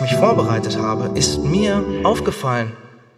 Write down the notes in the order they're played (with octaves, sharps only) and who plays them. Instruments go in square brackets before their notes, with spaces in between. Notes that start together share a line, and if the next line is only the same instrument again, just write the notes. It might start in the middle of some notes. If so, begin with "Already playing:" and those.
Already playing: [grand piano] E5
B2 G3
A2
G3
A2
G3
D2
D3 G3
D2 B4
D3 G3
D2 B4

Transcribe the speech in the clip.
mich vorbereitet habe, ist mir aufgefallen,